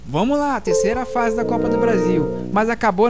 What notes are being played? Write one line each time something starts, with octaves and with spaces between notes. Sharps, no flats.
A4 C5
B1 B3 D#4 A#4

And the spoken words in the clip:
vamos lá, terceira fase da Copa do Brasil, mas acabou